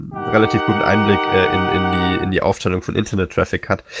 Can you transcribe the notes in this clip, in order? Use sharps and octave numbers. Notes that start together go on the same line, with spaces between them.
D#4 G4 A#4 F#5